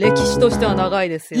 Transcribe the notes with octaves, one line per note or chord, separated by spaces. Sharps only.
C#3 B4
C#2
C#3
C#2
C#2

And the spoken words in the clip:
歴史としては長いですよ。